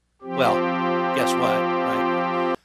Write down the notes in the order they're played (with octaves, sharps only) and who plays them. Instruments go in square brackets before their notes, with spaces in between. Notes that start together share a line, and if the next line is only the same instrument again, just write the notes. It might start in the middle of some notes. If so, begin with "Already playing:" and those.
[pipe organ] F3 C4 G4